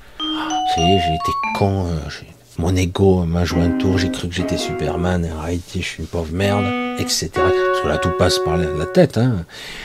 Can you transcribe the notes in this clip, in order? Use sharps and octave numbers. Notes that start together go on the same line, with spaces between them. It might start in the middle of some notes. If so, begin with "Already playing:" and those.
D#4
F#5
F5
C#6
A3
D3 C4 D#4 G4
C#4 G#4 D#5 E5
B3 E4 F#4 A#4 F5
B3
F#4 C#5